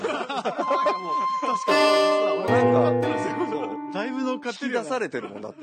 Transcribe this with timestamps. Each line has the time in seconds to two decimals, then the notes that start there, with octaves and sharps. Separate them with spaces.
0.62 C6
1.68 D4 G4 D#5
2.48 A#2 B3 F4 A#4
3.02 D4 D#4 F#4